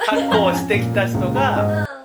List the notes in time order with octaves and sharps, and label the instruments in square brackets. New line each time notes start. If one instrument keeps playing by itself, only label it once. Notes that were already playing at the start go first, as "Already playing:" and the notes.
[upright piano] C#4 D#5
F5
A#5
F2 G#5
A#5
C#4 G#5
A#2
A#3
C#2
G#2 A#5
G#2 D#5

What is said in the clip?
格好をしてきた人が